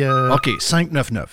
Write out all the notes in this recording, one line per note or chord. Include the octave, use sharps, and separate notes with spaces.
D#6